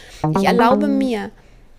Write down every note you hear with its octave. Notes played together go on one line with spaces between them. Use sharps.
D#3
G3
F#3
B3
G#3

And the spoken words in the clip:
Ich erlaube mir,